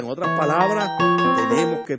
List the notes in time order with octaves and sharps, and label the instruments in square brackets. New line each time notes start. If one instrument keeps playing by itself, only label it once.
[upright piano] E3 [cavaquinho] C#5
[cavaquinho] C#5
A#5
G5
[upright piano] F3 [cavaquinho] C#5
[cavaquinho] C#5
[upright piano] C4
[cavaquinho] A#5
[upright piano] A#3
[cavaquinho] G5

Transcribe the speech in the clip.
en otras palabras, tenemos que